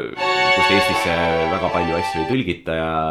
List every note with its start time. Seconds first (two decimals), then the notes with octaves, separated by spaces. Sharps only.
0.18 F#4 C#5 F#5 A5
0.93 E4 A4 C#5 G5
1.68 G4 D5 A5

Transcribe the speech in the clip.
kust Eestisse väga palju asju ei tõlgita ja,